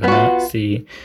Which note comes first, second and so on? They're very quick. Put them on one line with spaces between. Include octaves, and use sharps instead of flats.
B3 F#4 F4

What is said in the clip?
Karena si